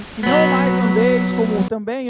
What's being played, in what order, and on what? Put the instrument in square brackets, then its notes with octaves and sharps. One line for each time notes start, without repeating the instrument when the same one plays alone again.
[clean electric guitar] F#3 B3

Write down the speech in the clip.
que não mais andeis como também